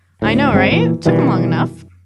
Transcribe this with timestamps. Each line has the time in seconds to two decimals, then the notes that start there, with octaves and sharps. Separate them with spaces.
0.22 D2 A2
0.52 G1 G2 G#3 C4
0.71 A#2 E3
1.06 B2 D#3 E3 G3